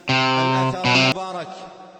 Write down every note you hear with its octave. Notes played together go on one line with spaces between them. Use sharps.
C3
B2
C3